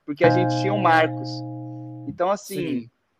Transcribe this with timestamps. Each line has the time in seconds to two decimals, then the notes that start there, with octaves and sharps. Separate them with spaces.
0.24 B2 D#4 C5 F5 G#5 G6